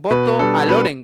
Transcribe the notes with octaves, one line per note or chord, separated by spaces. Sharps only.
B2 B4
G3 D4 A4
B2 B4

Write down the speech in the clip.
voto, a Loren